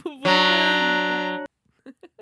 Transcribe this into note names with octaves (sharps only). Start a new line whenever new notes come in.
F#3 D4 A#5